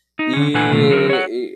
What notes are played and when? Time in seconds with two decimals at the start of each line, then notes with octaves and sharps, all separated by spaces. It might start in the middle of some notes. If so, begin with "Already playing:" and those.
0.19 D#4
0.33 D3 C#4
0.54 A#2 E3 A3 B4 F#5 G#5
0.71 C3 D#3 A3 F4
0.90 D3 F#3 A4 A#4
1.09 C#5 F#5